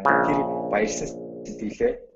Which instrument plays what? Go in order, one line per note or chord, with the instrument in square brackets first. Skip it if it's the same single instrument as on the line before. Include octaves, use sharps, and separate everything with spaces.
[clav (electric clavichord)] A#1 C#3